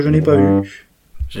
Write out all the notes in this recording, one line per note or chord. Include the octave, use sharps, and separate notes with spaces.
E2
F#2
G2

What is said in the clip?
je n'ai pas vus. Je